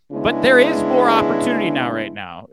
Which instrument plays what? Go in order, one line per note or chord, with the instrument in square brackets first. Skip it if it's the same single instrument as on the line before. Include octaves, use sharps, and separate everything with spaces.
[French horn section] C#3 G#3 B3 D4 E4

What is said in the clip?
but there is more opportunity now right now.